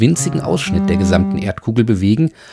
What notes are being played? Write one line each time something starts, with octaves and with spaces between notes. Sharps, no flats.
C#3
G3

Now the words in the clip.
winzigen Ausschnitt der gesamten Erdkugel bewegen,